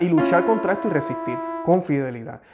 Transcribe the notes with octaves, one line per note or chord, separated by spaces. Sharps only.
C#4 E4 F4